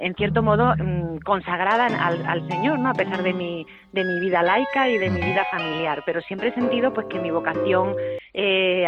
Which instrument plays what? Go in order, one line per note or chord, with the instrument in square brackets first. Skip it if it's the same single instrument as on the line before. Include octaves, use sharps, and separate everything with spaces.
[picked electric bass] D2 D#3 F3 G3
[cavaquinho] D5 A#5 D#6
[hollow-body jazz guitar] F#2 C3 D#3 [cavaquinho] F5 C6
[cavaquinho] C#5
F#5 A5
[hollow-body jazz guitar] B1 G3
[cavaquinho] C5 C#6 D#6
[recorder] G#6
[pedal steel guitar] C#5 [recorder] A5
[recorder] B6
[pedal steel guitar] C5 F#5 G#5
[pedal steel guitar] D#5 F5 B5 [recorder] A#6
[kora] D#4 G#4 F5
G2 C3 G3 A3
A2 A3 E5
G#2 F#4 C5 D#5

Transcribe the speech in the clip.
en cierto modo, mm, consagrada al, al, Señor, ¿no? A pesar de mi, de mi vida laica y de mi vida familiar. Pero siempre he sentido, pues, que mi vocación eh,